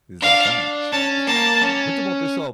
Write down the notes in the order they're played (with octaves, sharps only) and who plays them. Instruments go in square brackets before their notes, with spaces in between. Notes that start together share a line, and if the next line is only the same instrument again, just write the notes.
[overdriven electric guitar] D4 [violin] F5
[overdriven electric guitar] C#4 [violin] A5
[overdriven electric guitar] A#3 [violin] A5
[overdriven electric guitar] C#4